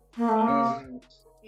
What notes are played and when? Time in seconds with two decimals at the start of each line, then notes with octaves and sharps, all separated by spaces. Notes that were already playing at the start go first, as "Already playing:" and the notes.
0.17 A#3
0.29 A3
0.41 A#3